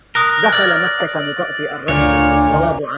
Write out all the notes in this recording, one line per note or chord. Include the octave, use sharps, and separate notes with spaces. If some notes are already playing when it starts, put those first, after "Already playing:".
A#4 D#6 F#6 A#6
D5 F6
D2 A#2 C#5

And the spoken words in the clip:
دخل مكة مطأطئ الرأس تواضعا